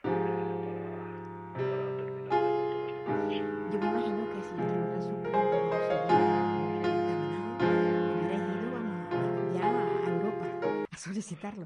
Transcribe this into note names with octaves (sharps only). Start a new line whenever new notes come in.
G#2 F3 G#3 G4
C3 G3
F4 G#4
G2 D#3 G#3 G4
F4 G#4
C3 F3 G#3
A#4
G#4 C5
A#4 C#5
C5 D#5
C#5 F5
G#2 F3 G#3 F4 G#4
F4
G2 F3 G#3 F4
C3 F3 G#3 F4
G4
F4 G#4
G4
F4
F4
F4
D#3 G#3 A#4 C#5